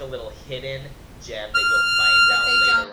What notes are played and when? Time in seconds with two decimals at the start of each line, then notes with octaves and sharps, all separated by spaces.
1.55 F6